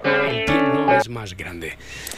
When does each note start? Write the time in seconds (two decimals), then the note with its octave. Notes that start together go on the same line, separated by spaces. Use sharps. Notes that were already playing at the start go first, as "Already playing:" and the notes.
0.04 C#3 G3 C4
0.27 A3
0.48 C#4 D4
0.88 G3 C#5 G#5